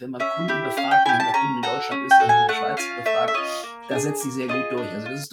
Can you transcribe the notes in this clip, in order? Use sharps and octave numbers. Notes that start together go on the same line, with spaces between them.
C#4 E5
E4 G4
C#4 F5
G5
E4 G4 G#5
A5
C#4 A#5
F#4 A4 A#5
C#4
G5
F#4 A4
G#5
A3 F#5
C#4 F4 F5
A3 E5
E5
C#4 F4 D#5
A#3
D4 F4 G#4
A#3
D4 F4 G#4 D#5
D4
F4